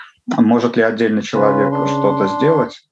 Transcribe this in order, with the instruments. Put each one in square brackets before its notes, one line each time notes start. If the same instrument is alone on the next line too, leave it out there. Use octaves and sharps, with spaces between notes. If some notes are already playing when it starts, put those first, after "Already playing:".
[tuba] C#3 [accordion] C#4 F4 B4
[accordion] D4 C6